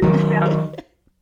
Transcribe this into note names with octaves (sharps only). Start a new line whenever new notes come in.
D#3 F#3